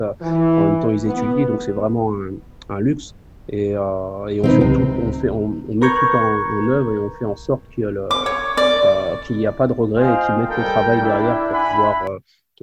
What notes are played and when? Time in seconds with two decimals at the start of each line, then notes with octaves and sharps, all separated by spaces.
0.21 E3
1.06 B3
4.44 B2 D3 F#3 C4 D#4 B4
4.61 C#2 C3
5.81 A#4 B4 A#5 C#6 G6 G#6
8.11 D6
8.26 C#5
8.57 D5
9.97 F4 C5 D#5 F5 G5 G#5
10.49 G3 A4 A#4 G5
11.02 D4 E4
11.53 E5 F#5 G#5 B5